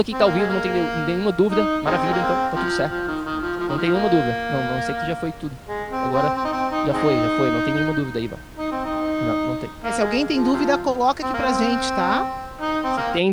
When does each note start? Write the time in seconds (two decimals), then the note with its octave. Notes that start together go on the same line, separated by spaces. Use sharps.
0.13 C4
0.25 A#3
0.38 G#3
0.50 A#3
1.52 D#4
1.86 D#3 G#3 C4
2.04 G#3
2.12 A#3
2.21 C4
2.56 C3 F3
2.90 F3
3.07 D#3
3.25 D#3
3.42 F3
3.60 F3
3.68 D#3
3.77 F3
3.94 A#3
5.68 G#3
5.90 C4
6.14 C4
6.37 C4
6.45 D#4
6.52 C4
6.71 D#4
6.94 G#3 C4 D#4
8.58 D#4
8.71 C4
8.85 D#4
9.83 A#3
10.01 G#3
10.36 F3
10.53 C3 F3
11.22 C4
11.34 A#3
11.45 C4
12.61 D#4
12.84 C4
12.97 A#3